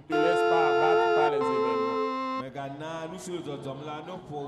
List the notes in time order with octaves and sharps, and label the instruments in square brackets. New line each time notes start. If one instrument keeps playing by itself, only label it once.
[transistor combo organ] F4 [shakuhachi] A4
[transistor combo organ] C4